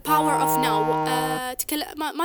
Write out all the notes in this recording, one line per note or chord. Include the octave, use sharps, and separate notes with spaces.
D#3 A#5